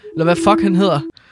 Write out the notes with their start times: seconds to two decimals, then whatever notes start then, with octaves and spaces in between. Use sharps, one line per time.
0.03 G#4
0.13 E4
0.23 F#4
0.33 E4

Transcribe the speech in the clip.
eller hvad fuck han hedder.